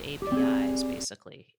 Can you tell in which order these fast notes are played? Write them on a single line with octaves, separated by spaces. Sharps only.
G4 D5 C4 G#4